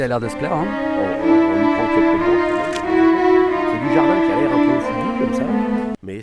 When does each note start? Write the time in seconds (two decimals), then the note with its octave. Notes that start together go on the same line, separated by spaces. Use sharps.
0.24 C4 D4
0.56 C#4 D#4
1.21 D4 E4
1.54 D4 E4
2.19 D#4 F4
2.85 E4 F#4
3.18 E4 F#4
3.50 D#4 F4
3.83 D4 E4
4.48 D4 E4
4.81 A#3 C4
5.47 A3 B3